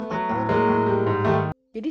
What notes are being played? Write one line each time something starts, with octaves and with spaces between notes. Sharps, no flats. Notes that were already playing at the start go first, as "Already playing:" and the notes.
Already playing: A3 B3
F#3
A2
F#3 G#3 A#3
A2
G3
G#2
D#3 G3 A3